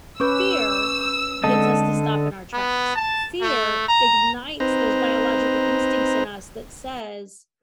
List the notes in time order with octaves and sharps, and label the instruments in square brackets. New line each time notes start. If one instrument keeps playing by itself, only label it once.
[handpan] C#4 B4 [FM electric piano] C#6 D6 G6 [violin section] E6
[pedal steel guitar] D3 A4 D#5 [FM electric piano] G#3 C4
[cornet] B3
A5
A3
A#5
[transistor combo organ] C4 D#4 B4 C5 A#5